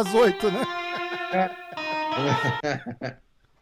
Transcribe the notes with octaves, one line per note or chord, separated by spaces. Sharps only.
G4
F4
D#4
E4
A#4
A4
A#4